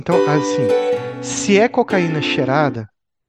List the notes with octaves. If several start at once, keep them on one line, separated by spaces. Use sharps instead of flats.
D4 F#4 G4 B4 F#5
A4 B4 C#5 F#5 G5
B2 C#4
C4 D4 F4 A4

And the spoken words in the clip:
Então, assim, se é cocaína cheirada,